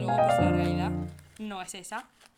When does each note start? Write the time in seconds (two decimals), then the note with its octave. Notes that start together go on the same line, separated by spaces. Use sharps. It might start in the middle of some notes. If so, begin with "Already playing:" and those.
Already playing: B2 G#3 B3
0.08 F5 G#5
0.18 D#5 G5
0.29 D5 F5
0.38 F2 D3 F3